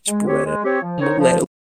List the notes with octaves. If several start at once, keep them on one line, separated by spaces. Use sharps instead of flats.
G#3
C4 G4 C#5
G#3
C4 G4 C#5
F3
C4 D#4 A#4 C#5
F3